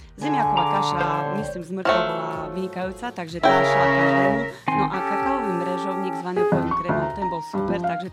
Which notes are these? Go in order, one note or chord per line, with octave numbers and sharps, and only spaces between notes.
A2 D3 G#4 G#5
A#5 D6
G3 C4 C5 C#5
F3 F#3 A3
C#3 C#4 E4 A#4 E5 G5
D#3 C4 G#5 C6
C#4 G4 A4
G#4
F2
C#6
D2
A#5
A#5
G2
F3
F5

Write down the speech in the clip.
Zemiaková kaša, myslím, z mrkvou bola vynikajúca, takže tá šla každému. No a kakaový mrežovník s vanilkovým krémom, ten bol super, takže